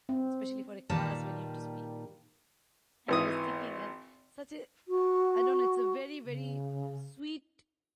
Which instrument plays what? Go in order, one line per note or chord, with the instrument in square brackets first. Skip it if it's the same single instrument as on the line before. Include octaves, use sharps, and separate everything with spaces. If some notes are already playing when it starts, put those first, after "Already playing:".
[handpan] C4
[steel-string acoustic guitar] A#2 D#3 G3 A#3 B4 A5
[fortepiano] G#1 E3 D#6
[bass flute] F#4
C#3